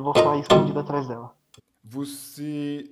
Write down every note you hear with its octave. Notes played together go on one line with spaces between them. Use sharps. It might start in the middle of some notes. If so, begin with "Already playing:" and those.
F2 A#2 D#4 A#5
B2 D3 D#3 G3 F4